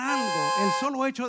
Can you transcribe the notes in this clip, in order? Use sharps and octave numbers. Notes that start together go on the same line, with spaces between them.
C5 G#5 C6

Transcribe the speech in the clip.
algo, el solo hecho